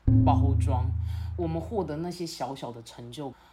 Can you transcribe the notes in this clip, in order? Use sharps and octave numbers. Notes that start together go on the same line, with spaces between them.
E2 A2 C4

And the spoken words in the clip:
包装，我们获得那些小小的成就，